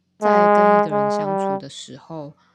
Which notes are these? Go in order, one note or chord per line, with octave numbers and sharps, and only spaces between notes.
G#3
G#3
G3